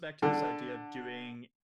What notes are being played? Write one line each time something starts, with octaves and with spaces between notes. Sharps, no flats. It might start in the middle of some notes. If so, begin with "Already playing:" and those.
D3